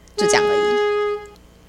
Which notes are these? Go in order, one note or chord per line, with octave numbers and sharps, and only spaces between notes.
G#4